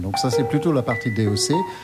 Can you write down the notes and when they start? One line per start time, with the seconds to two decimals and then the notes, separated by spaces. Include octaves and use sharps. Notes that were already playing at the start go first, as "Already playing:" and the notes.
0.14 G5
0.33 A#4
0.91 B6
1.27 F#4
1.53 A#5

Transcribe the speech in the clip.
Donc ça, c'est plutôt la partie DOC